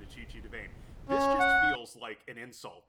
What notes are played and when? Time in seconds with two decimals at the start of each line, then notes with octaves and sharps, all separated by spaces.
1.09 C#4
1.40 F#5